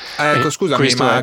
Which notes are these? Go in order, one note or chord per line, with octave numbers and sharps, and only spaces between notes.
A4